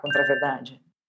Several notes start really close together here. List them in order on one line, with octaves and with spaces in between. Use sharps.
F7 G6 A6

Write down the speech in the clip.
contra a verdade?